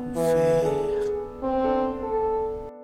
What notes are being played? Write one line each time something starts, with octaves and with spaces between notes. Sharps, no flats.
E3
G#4
C4
A4